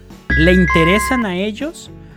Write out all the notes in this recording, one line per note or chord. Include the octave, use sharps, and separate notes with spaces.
C2 G#6 B6
C6 C7